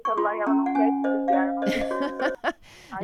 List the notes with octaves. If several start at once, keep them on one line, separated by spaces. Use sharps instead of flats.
C#6
F4 C6
C#4 A#5
F#5
C#4 G#5
C5 D#5
F5
C#4 D#5
C5 D#5
D#5
F#4 C#5
C5 C#5